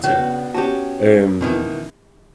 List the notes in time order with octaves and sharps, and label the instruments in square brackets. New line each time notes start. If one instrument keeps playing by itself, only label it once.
[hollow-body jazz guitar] C#3 [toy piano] C#4 B4 C#5 [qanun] D4 F#4 B5
[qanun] B3
[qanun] B3 C#4 [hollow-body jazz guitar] F#4 G4 [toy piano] A5
[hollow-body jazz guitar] B2 D#3 E3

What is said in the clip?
ting. Øhm,